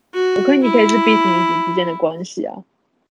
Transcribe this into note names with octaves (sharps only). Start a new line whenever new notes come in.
F#4
E4